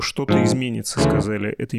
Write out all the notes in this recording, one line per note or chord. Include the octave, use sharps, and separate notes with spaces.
G#2 F3 G#3
D2 C#3 E3 A3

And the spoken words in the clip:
что-то изменится, сказали этой